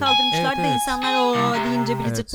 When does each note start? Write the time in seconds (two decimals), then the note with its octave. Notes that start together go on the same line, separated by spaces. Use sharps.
0.07 G#5
1.03 G#4
1.34 C2
1.54 C3